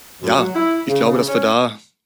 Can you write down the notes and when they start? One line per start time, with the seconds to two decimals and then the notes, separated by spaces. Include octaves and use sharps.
0.22 F#2
0.34 F#3
0.55 E4
0.88 C#3
1.05 C#3
1.27 C#4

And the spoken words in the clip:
ja, ich glaube, dass wir da